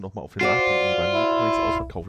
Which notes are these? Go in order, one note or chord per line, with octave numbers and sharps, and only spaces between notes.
F4 F#4 C5 D5
E4